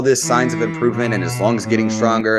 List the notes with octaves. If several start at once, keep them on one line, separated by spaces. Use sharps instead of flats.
E3
B2
A2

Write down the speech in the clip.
this signs of improvement and his lungs getting stronger